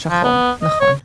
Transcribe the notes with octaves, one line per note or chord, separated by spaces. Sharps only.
F3
B3
D#5
C#5